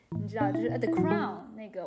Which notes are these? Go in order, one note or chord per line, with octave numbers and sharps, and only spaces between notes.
A2 E3
B2 D4
E4
B2
E4
A2 E3 F#3 F#4
G#3 G#4